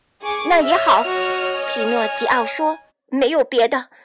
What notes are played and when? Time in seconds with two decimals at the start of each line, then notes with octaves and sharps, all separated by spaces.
0.23 G#4 C#6 D6
0.63 C#5 D#5 E5 F6
1.06 F#4
1.58 G#5